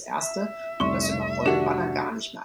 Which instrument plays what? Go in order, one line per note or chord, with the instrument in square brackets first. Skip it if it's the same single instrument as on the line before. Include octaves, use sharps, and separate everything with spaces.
[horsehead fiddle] E5
[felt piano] F1 C2 C#6 [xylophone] C6 G7
[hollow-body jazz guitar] D4 F#4 [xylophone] G4